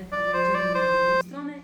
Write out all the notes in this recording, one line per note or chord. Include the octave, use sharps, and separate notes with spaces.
D5
C5
D5
C5